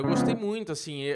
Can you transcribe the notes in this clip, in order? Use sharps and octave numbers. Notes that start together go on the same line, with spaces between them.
C#3 F3 G#3 B3 C4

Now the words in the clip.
Eu gostei muito, assim.